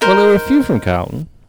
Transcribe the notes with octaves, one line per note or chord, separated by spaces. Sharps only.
D#4 A#4 C5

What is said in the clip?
well, there were a few from Carlton.